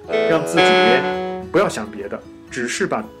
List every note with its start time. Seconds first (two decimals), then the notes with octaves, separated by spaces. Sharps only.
0.09 E2 A3
0.56 D3 F#3
1.02 F#3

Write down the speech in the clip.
让自己不要想别的，只是把